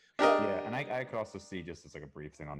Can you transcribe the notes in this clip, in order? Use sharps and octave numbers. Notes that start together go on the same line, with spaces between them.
D4 G4 A#4 D#5